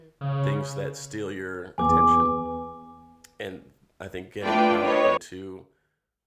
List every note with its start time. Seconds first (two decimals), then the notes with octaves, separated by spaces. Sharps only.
0.21 C#3
1.78 E2 B3 G#5 D6
4.42 A3 D4 F4 B4 D5 G5
4.83 D4 B4 C#5 D#5